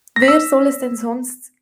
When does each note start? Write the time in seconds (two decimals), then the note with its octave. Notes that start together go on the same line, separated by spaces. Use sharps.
0.16 A#6
0.22 B6
0.28 E6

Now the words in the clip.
wer soll es denn sonst